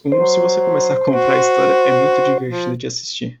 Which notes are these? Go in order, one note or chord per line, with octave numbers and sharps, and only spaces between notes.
F#3 C5
F#4
F3